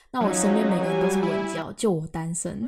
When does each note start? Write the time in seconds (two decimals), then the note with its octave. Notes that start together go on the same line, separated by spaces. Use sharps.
0.21 F3 F#3 C#4 D#4
0.83 G3 G#5
1.23 E4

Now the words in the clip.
那我身边每个人都是稳交，就我单身。